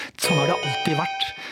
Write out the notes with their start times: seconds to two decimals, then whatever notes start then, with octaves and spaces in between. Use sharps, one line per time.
0.24 B1 D#5 B5 C#7 D#7 G7
0.63 F#5 G5